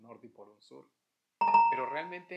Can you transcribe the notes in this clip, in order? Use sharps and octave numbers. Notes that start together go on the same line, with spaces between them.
A#5
A5
A#5